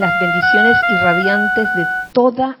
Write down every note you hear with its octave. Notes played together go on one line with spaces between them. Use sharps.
F5
F#5
F5
F#5
F#5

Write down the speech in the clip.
las bendiciones irradiantes de toda